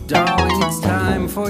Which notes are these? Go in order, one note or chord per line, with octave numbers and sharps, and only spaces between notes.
F3 F5 G5
G5 A5
E2 G#5 A#5
A#5 C6
E3 B5 C#6
G2
C2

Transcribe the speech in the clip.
Darling, it's time for